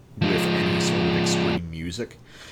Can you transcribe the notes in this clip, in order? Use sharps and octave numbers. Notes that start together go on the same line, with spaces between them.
F3 G#3